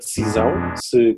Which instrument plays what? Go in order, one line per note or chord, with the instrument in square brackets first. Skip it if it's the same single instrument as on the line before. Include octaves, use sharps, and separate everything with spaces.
[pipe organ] E2 B2 G#3 B3 D4 [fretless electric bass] G#2
[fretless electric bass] F2
F2